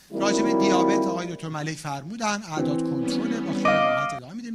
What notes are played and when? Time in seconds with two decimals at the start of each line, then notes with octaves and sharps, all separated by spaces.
0.13 D#3 F#3 G3 A#3 C4 E4
2.57 E3 C4
2.98 G3 B3 C#4
3.65 D#5 F5 D6